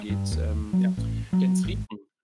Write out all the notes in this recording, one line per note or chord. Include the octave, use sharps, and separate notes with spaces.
G2
D#2
F#3
A1
F#3
G#1